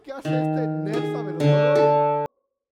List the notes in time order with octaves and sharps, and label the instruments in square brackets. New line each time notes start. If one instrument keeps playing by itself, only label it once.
[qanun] D#3
G#4
D3
A4